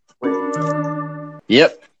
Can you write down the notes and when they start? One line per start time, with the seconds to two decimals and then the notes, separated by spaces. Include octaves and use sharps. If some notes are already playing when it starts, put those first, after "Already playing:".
0.24 C#4 D4 F#4 A#4
0.56 D#3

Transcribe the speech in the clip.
win. Yep.